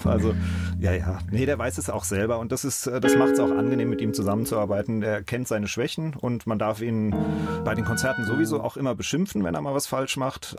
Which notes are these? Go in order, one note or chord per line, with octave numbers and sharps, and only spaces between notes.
F2 G#3
C#4 G#4 B4 G#5
E2 D#3 G#3 A3 F5
A#4 E6
F#5
A2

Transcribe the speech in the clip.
Also, ja, ja. Nee, der weiß es auch selber und das ist, äh, das macht es auch angenehm, mit ihm zusammenzuarbeiten. Er kennt seine Schwächen und man darf ihn bei den Konzerten sowieso auch immer beschimpfen, wenn er mal was falsch macht.